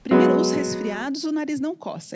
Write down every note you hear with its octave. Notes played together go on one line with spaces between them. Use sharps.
F#3 G#3 B3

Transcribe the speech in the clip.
Primeiro, os resfriados, o nariz não coça.